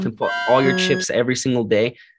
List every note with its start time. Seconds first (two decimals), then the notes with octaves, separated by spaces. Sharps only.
0.25 F5 B5 G6
0.64 F#3 G#6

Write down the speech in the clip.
mm-hmm. and put all your chips every single day